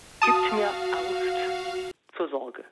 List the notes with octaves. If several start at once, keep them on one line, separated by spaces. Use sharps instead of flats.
F#4 F5 A5 D#6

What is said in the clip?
gibt mir Angst zur Sorge.